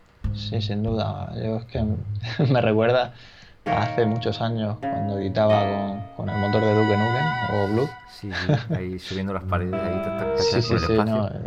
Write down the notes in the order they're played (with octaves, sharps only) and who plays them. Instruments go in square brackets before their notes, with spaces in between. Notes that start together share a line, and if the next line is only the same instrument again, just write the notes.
[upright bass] G#2
G2
[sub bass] D#2
F#2
G#2
A#2
[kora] D#3 A#3 A#4 C#5
C#3
A#3 E4 A4 D#5
[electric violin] F#5 B5
[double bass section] F#2
[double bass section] G#2 G3 [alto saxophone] E4
[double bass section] C#2 [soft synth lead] A#4
[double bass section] D#2 [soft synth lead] D#6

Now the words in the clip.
Sí, sin duda. Yo es que me recuerda hace muchos años cuando editaba con, con, el motor de Duke Nukem o Blood. Sí, ahí subiendo las paredes, ahí tac, tac, sí, sí, sí, no,